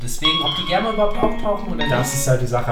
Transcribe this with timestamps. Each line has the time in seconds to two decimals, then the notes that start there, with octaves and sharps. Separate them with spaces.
0.25 C#6
0.47 C6
0.67 C#6
1.15 A#3
1.81 A#5
2.00 C#4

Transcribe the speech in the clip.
Deswegen, ob die gerne überhaupt auftauchen oder Das nicht. ist halt die Sache.